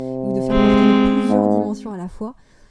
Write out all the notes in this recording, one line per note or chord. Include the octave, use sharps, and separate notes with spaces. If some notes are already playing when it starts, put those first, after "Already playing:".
Already playing: C3
G#3 C4
G#2